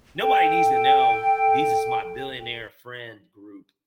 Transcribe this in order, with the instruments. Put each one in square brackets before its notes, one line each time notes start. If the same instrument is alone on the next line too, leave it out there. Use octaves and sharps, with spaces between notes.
[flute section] A4 G5